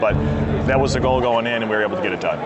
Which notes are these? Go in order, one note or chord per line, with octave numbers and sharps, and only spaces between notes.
F#1 D2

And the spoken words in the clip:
But that was the goal going in, and we were able to get it done.